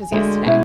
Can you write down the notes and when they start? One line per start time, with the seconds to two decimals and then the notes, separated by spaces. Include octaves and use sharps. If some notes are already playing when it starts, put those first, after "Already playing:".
Already playing: G#5
0.12 D2 D3 G#3
0.46 B2 G#3 C#4 E4